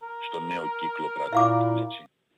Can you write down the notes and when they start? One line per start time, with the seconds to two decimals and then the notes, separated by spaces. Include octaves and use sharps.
0.02 A#4
1.33 A#2 E4 E5 F5 D6